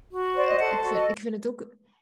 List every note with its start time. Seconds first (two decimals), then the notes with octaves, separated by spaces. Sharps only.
0.11 F#4
0.35 C5 D5
0.48 D#5
0.59 A4 F#5
0.83 F#4
0.94 D#5